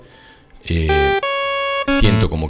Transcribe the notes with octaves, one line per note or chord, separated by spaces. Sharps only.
G4
C#5
C#4
A2